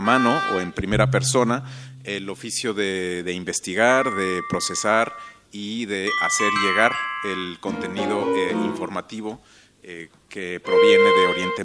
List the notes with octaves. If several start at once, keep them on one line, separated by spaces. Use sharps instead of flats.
G4
C3 C4
D6 A#6 C7
D6 B6 G7
C6 D6 C#7 D7 E7
E6 G6 C7 D7 F#7
G#6 F7
E2 A#3 B3 D4
D4 F4 G4 G#4 C5 C#5
C#4 A#4 B4
F3 F#3 A3 C4 D#4 E4
E3
A#4 C5 C6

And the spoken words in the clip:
mano o en primera persona el oficio de investigar, de procesar y de hacer llegar el contenido eh, informativo eh, que proviene de Oriente